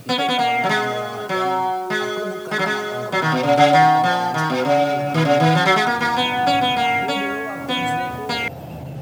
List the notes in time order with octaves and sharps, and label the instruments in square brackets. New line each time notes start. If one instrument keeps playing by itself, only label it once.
[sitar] B3
C#4
B3
A#3
F#3
G#3
F#3
G#3
G#3
F#3
G#3
F#3
D#3
B2
C#3
C#3
D#3
F3
D#3
B2
C#3
D#3
C#3
D#3
F3
F#3
G#3
A#3
A#3
B3
C#4
B3
A#3
C#4
B3
A#3